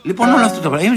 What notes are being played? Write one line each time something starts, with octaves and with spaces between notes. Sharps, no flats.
F#3 C#4 F#5